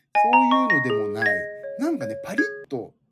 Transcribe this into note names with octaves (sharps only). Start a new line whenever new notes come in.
D#5 G#5
A#5
D#5 C#6
A#6
G#4
G#6
D#5 A#6
C#5
C#5
G#4 G#6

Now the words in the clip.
そういうのでもない。なんかね、パリッと